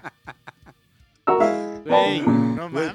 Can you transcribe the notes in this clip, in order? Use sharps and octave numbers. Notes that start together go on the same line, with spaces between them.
F#4 A#4 A#5 C#6 E6
G#3 E4 E5 F5
A#4 B4 D5 G5 A5 B5
D3
A#2 C#3